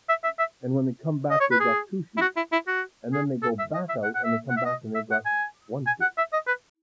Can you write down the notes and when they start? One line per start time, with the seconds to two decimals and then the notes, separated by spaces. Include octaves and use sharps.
0.09 E5
0.24 E5
0.39 E5
1.31 D#5
1.41 C#5
1.51 B4
1.60 G#4
2.17 E4
2.21 F#4
2.37 E4
2.52 E4
2.68 F#4
3.13 G#4
3.43 A4
3.59 E5
3.74 D#5
3.89 E5
4.04 F#5
4.15 F#5
4.25 E5
4.50 F#5
4.57 E5
4.66 D#5
4.95 E5
5.11 F#5
5.26 G#5
5.87 G#5
6.02 F#5
6.18 E5
6.33 D#5
6.47 B4